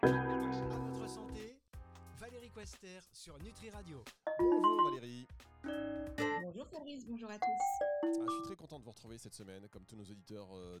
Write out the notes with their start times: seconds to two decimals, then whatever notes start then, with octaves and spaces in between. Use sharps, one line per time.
0.03 C2 F#4 B4 G6 G#6
4.27 D#5
4.39 F4
4.52 D#4
4.64 C6
4.79 C6
5.64 C#4 D#4 D5
6.18 D4 A4 C5 A#6
7.42 F#5
7.60 G5
7.81 D5
8.03 E4
8.28 D6